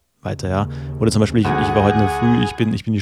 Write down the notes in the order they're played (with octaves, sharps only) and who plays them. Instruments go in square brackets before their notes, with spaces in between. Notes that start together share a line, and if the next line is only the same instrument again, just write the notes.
[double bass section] D#2 C#3
[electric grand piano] D2 [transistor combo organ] G#4 [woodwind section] F#5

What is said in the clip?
weiter, ja. Oder zum Beispiel, ich, ich war heute in der Früh, ich bin, ich bin die